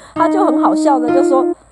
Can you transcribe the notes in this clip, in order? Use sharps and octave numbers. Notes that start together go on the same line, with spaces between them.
D#4
F4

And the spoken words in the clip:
他就很好笑的就说。